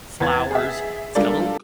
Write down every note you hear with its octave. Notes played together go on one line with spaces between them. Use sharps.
E2 B4 G#6 A6
G#4 E5
G3 D4 F4 A4 A#4 D5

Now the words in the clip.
flours. It's got a little